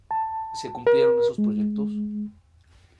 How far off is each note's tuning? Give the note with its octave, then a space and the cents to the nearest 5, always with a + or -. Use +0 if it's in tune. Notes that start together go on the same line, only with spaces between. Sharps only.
A5 +10
A#4 +40
G#3 +15